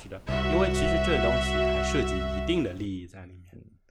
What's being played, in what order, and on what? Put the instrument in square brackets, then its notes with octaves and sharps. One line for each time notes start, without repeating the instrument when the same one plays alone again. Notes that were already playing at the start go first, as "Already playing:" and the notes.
[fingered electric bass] C2 [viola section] F#4 E5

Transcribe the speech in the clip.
是的，因为其实这东西还涉及一定的利益在里面。